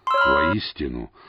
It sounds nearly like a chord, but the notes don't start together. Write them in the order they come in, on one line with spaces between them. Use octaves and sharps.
C6 E6 C#5 F6 B5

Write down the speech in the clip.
Воистину,